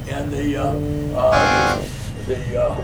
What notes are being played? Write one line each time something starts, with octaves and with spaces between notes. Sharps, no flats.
D3
G1 C4 D4 F5 F#5 G#5 C#6